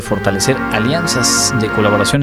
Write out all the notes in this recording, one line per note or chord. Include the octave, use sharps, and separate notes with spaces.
G#2 G4
F3 A#3 C#4
G#2 F4
F3 A#3 C#4
G#2
F3 A#3 C#4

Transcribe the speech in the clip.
fortalecer alianzas de colaboración